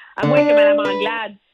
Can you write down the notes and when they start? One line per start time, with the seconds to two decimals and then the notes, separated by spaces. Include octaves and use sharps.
0.23 D3
0.37 D4
0.85 B4